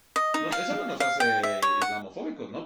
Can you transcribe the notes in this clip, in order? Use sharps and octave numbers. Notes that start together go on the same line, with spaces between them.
D#5
D#4
F5
F5
G5
E5
C#5
F#5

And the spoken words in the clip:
No, eso no nos hace islamofóbicos, ¿no?